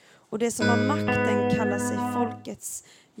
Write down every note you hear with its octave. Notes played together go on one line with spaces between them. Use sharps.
G#2 B4
B3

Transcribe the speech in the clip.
och det som har makten kallar sig folkets